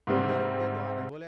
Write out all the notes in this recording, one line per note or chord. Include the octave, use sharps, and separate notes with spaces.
G#2 C3 G3 C4